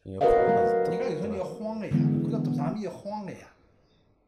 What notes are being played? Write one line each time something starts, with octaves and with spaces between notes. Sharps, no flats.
F#4 A#4 B4 C#5 D#5 F5
F#3 A3 F5
D3 E3 G#3 B3